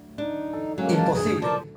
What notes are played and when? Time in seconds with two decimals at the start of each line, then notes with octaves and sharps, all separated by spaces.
0.18 D4 D#4
0.78 F#3 G#3 A#3 C#4
0.94 A5
1.15 G2 G#4
1.42 F3 A#4 D5 A5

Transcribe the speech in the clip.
Imposible.